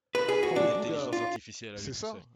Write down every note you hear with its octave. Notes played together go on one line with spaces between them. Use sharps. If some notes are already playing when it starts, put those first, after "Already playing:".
B4
G#4
F#4
D4
F4